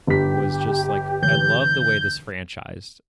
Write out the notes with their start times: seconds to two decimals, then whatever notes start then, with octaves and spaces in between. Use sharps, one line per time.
0.07 G1 G4 B6
1.23 D3 E3 G6